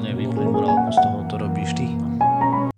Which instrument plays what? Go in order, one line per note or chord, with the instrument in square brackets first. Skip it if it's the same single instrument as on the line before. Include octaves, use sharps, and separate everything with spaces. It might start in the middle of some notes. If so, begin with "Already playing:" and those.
Already playing: [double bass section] A#2 A#3 C#4
[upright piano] G#4
A#4
G#4
G#5
F#5
E5
[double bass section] F#2 E3 A#3 [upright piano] F#5
[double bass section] B2 G#3 C#4 [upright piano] G#5
[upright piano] A#5
B5